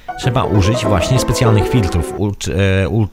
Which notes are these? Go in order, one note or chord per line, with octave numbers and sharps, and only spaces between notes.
F#5
C3 F#3 B3
A4
D#3 F#3 B3 B4
C5
D#5
D#3 F#3 A3 C4 E5
D#5
E3 A3 C4 C5
B4
E3 G3 B3 A4
F#4
A2 G3 C4